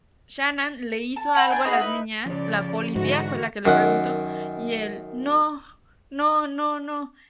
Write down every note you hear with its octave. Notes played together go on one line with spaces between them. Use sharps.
A5
F#5 B5 G6
D4 G5 G#5
B3 D#4 F#4 G#4
D#4 E4 B4
C#3 F3 C#5 D5
G#2 D3 E3 F#4
F#2 D#3 F#5